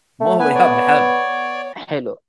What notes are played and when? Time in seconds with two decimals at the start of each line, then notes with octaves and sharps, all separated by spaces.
0.21 A3
0.40 B3 B4 G#5
0.55 C#5 D5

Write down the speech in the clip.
ما هو إيهاب لحاله. حلو.